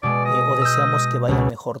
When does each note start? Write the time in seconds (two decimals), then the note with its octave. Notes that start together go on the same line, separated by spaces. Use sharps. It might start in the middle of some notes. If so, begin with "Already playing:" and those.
0.03 B2 G#3 D5
0.25 D#5
0.61 E6 G6
1.28 C#2 B2